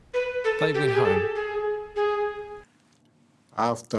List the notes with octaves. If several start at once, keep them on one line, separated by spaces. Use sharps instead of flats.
B4
A4
A4
G4
G4
G#4
A4
G#4
G#4